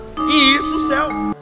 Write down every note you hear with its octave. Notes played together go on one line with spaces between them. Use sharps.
D#4 D6
D#4
G#3